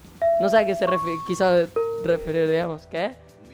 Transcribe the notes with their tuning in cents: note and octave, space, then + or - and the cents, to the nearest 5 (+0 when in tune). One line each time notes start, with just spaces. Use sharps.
E5 +30
C#6 -5
A#4 -25